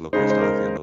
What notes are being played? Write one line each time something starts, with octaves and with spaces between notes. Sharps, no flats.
C#3 G#3 D#4 C5
C5
A#4